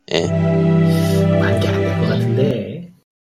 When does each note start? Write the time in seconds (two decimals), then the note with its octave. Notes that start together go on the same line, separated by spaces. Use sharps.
0.16 G2 E3 G3 E5
1.10 D5
2.02 A#2
2.07 G3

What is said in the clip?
예. 만개안될것 같은데.